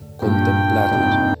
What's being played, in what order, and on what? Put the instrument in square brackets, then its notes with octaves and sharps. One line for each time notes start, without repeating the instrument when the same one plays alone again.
[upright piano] G2 A#2 [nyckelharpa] G5
[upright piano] G#2 C3